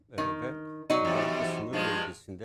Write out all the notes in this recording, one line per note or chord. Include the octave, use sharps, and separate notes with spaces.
D#3
F#3 D#4
E2 C3
G2 F3 G#3